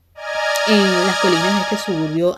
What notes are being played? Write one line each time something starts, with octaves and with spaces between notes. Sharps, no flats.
D5 D#5 G#5 A#5 F6 G#6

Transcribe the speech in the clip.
En las colinas de este suburbio